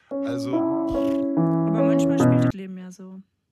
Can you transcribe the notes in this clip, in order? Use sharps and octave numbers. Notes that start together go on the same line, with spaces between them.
C#4
E4
C#4
E3
C#4
B2